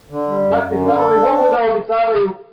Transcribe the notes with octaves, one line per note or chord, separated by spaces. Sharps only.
D3
G3
F#2
F#2
D3
A4
D4
D4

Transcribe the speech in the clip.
takvi stavovi mogu da obitavaju